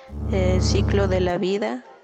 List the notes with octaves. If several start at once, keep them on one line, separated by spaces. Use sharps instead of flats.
D2 G#2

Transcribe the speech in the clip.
el ciclo de la vida